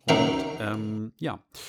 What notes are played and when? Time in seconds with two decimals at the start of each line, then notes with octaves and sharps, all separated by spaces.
0.09 F#2 D#4 E5 A#5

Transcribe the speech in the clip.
Und ähm, ja,